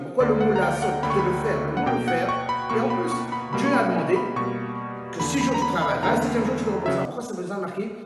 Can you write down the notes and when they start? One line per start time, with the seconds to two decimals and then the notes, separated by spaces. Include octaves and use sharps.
0.20 D2 D3 A#3 D5
0.41 F#5
0.56 A#5
0.62 G5
0.82 F#5
1.03 D2 D3 A#3 B5
1.10 C#6
1.19 B5
1.77 F#5
1.86 B2 A#3 G5
2.08 F#5
2.29 C#6
2.49 B5
2.70 B2 A#3 C#6
2.90 B5
3.12 C#6
3.32 B5
3.53 B2 G3 A#3 B5
3.66 C#6
3.74 B5
4.16 B5
4.36 B2 G3 A#3 C#6
5.20 E2 D3 A#3 B5
5.41 B5
5.54 A#5
5.62 B5
5.82 B5
6.02 E2 D3 A#3 A#5
6.86 C#3 F#3 E5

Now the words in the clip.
Pourquoi le mot la saute de le faire Le mot le faire. Et en plus, Dieu a demandé que six jours tu travailleras, septième jour tu te reposeras. Pourquoi c'est besoin de marquer